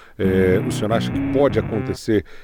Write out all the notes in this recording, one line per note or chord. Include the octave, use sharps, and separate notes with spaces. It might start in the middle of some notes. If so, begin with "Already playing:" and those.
A#1 G3
B2 D#3
B2 F3 F#3
G#1 C#2 C3 C#4
G1 C2
C3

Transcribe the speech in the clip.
é, o senhor acha que pode acontecer